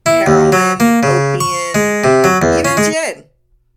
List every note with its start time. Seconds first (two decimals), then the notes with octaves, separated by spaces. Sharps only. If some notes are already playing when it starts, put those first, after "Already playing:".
0.06 E4
0.26 D#2
0.52 F#3
0.80 A#3
1.03 C#3
1.40 C#6
1.75 G#3
2.04 C3
2.24 F#3
2.42 E2
2.65 C#4
2.77 G#3